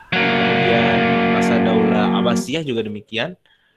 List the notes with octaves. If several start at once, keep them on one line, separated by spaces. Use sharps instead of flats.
F#3 A#3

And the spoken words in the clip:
kemudian masa Daulah Abbasiyah juga demikian.